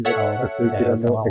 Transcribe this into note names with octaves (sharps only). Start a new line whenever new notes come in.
A4 C#5 E5 F#5